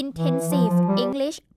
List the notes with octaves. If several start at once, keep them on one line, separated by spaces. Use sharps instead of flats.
E3
F3
F3
G3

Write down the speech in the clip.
Intensive English